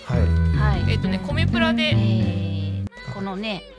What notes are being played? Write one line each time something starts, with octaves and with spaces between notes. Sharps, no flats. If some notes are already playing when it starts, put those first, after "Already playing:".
E2
C#2
F#1
F#3
F#1
A#3
A2
G2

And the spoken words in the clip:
はい。はい。えっとねコミプラえでーこのね